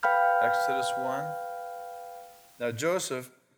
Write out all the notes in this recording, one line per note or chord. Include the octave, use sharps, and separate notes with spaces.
B4 F5 G5 B5 F6 G6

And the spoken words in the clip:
Exodus 1? Now, Joseph,